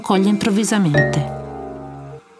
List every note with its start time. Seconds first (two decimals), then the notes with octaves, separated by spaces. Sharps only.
0.14 G3 E4 D7
0.94 C#2 A3 F#4 D5 F5 A#6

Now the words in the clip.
coglie improvvisamente.